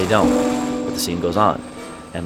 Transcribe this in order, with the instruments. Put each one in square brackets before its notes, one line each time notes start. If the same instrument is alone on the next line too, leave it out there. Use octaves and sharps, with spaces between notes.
[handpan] B3 D4 D#4 B4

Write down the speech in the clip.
they don't. But the scene goes on, and